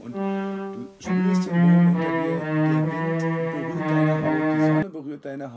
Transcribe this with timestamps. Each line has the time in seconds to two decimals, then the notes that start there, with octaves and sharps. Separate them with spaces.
0.14 G3
1.05 F#3
1.50 F3
1.96 E3
2.41 D#3
2.87 E3
3.78 D#3
4.23 D#3